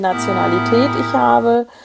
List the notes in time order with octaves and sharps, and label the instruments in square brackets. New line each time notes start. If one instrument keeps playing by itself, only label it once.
[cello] A2 [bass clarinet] B3 [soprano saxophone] E4 [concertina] G4 G#4 A#4